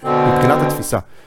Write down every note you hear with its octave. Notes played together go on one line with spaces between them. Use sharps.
B2 D3 C4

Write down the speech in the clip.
מבחינת התפיסה,